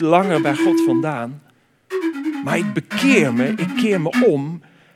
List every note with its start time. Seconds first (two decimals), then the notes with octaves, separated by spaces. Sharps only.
0.22 G#4
0.34 E4
0.45 D#4
0.57 E4
1.91 F#4
2.01 E4
2.13 C#4
2.24 D#4
2.33 C#4
2.48 A3
2.58 G#3
2.91 G#3
2.99 F#3
3.07 G#3
3.15 A3
3.25 C#4
3.36 B3
3.46 A3
3.58 F#3
3.68 C#4
3.75 B3
3.91 C#4
4.13 B3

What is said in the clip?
langer bij God vandaan. Maar ik bekeer me, ik keer me om